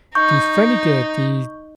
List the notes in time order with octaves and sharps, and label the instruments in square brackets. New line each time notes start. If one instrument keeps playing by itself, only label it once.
[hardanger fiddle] D#4 [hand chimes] C#6 G6